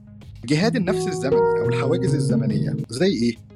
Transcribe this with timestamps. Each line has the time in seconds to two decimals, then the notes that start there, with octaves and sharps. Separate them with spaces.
0.63 E3
0.88 F#4
1.32 A#4
1.65 B2
1.87 C4
2.07 C#3
2.29 A3
2.52 D#3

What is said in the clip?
جهاد النفس الزمني أو الحواجز الزمنية زي إيه؟